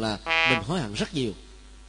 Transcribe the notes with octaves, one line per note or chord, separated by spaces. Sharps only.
E3